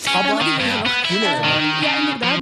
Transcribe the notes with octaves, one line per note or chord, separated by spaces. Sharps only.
C#4
D#3
G2
B3
E4
D#3
D#3
C#3
F3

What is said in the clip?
Hè? Eh, maar die leven Ja, nog. die leven nog. Ehm, Ja, inderdaad.